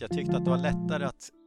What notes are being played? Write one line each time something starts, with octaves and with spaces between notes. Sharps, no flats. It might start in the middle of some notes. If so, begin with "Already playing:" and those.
Already playing: F2
F3 F4
D3 G#3
F3 F4
A#2 F3 F4
G#3